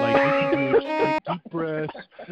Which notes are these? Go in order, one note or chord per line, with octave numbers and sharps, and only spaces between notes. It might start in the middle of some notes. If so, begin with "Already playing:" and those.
Already playing: C#4
D#4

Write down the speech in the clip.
Like you can do it, just take deep breaths,